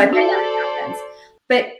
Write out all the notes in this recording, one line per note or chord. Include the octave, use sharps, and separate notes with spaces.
F#4 A4 C5 D5